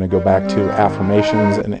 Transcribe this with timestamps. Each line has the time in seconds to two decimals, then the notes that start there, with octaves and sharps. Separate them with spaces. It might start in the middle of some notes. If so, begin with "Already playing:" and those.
0.08 G3
0.27 G3
0.45 C4
0.63 G#2
0.80 D#3
0.97 G#3
1.15 D#4
1.32 G2